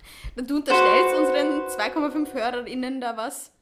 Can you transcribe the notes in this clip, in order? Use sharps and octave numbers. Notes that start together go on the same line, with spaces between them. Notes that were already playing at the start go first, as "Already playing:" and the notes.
F#4 B4 C5 F#5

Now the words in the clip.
Du unterstellst unseren 2,5 HörerInnen da was?